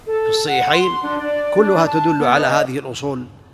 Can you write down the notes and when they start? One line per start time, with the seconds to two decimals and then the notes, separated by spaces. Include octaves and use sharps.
0.07 A4
0.48 F#5
0.72 C6
1.03 D4
1.19 D5
1.57 D4
1.86 A5
2.18 B3
2.39 D#5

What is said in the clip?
في الصحيحين كلها تدل على هذه الأصول